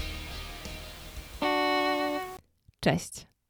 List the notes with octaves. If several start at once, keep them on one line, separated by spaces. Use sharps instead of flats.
D4 F#4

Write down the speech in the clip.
Cześć,